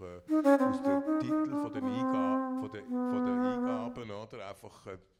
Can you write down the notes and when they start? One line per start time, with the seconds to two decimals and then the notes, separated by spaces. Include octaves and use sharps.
0.29 D#4
0.44 C#4
0.59 C4
0.82 C#4
1.05 D#4
1.28 D#4
1.50 D4
1.74 C#4
1.81 C4
1.88 B3
1.96 C4
2.87 B3